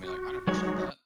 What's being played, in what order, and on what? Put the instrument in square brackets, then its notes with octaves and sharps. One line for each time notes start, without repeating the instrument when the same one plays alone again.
[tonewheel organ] F#4
[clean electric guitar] F#3 G#3 C#5 [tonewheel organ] D#4 F#4